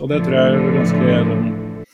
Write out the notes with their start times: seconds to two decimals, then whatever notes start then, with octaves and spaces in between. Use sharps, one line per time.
0.11 A2 D3 E3 F3 A3